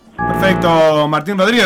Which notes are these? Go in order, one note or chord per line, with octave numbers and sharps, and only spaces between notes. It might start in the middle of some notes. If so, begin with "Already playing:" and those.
A#1 E3 F#3 A3 G#5 D6 G#6